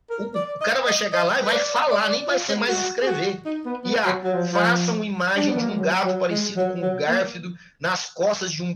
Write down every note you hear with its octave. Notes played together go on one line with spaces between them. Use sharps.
A#4
D5
D#5
D#5
D#5
B4
D5
D5
D5
F4
G#3
F#4
G#4
F#4
D#4
B3
B3
F#3
F#3
F3
F3
D4
B3
A#3
G#3
F#3
F#3
G#3
F#3
F#3
A#3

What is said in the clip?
O, o, cara vai chegar lá e vai falar, nem vai ser mais escrever. E ah, façam imagem de um gato parecido com o Garfield nas costas de um